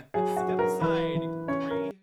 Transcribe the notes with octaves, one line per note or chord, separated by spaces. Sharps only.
F#3 G#4
F#4
F#3
A#4
E3 B4
E3
C#4 C#5
A#4